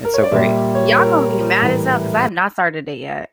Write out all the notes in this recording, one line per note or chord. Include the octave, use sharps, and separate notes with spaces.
A#4
C#5
D5
A#2 G3 E5
C#5
A#4
A2 E3 G3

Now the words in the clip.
It's so great. Y'all gonna be mad as hell because I have not started it yet.